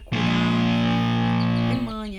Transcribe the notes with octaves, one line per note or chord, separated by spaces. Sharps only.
A#2 F3